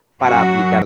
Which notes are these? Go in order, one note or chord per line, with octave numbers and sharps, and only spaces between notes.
F#2 F#3 F#4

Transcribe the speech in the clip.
para aplicar